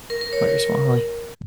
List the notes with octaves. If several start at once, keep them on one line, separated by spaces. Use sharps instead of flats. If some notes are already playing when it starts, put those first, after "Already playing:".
A#4
A#4
C#5
A#4